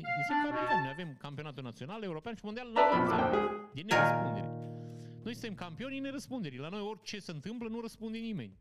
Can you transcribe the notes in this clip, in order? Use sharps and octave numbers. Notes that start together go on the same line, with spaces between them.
F5
D4
B2
A5
A4 B4 D5 E5 A5 A#5
A#1 B2 F3 B5
A#1 A#3 A4 D6
D2 C5 G5
G#3 G#4
A#2 D#3 A#4 G#5